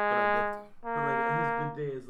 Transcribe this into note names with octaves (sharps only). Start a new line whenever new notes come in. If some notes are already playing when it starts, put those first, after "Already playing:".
Already playing: G#3
A#3